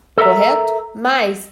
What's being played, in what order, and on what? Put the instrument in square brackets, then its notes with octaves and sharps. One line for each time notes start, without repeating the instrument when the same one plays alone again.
[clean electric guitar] A4 A#4 C#5 E5 A#5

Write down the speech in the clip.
correto? Mas,